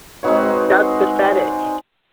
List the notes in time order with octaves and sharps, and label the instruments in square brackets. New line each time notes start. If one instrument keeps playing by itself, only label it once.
[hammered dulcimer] G#3 C4 D#4 F#4 [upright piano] B4 C#5
[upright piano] C5 D5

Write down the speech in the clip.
that's pathetic.